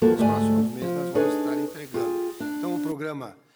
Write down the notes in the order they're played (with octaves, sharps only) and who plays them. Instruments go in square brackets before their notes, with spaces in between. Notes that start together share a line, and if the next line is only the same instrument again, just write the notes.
[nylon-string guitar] E2 F3 G3 A#3 F#4 A4
D2 G#2 A3 G4 D5 G#5
F3
D4 D#4 G#4 A4 B4 C#5
F4 G4 G#4
D4